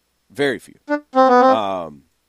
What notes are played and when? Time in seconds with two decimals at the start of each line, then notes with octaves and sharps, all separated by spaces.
0.89 D4
1.15 C4
1.28 B3
1.41 C4